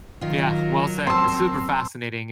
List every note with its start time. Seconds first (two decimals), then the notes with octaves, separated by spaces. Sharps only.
0.21 D#3 F#3 F4 A#4
1.07 C4 A5 C6 E6